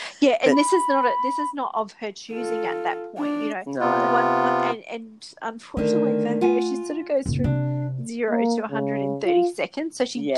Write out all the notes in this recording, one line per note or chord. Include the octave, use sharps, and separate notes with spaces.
B5
F4 A4
D4 D5
C3 B3 F4
D3 D#3 A3
F4 F#5 G#5
F#1 A#2
C3 D4
A#3
C#3
F4